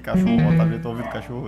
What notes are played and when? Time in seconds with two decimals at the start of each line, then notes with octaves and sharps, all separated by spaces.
0.14 F#3
0.26 A#3
0.38 D#3
0.50 E3